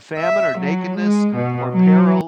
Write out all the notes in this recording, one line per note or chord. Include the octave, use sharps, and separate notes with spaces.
E5
F#3
G#3
B2
F#3